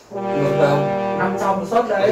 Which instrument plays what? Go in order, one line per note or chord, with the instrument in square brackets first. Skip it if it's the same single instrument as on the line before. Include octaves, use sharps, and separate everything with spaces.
[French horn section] A#2 G3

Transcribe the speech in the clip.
Nhưng mà không bao. Năm trăm một suất đấy.